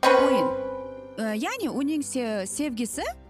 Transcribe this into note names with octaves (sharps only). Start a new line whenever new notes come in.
C4 C#4 B4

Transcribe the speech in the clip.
o'yin. E, ya'ni uning sevgisi